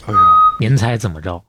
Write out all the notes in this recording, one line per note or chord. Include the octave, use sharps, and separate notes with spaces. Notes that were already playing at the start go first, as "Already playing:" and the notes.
D#6